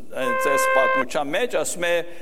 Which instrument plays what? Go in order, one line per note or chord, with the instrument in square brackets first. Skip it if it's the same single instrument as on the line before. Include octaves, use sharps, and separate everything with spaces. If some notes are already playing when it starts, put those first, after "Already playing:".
[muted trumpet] C5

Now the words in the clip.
այս պատմության մեջ, ասում է,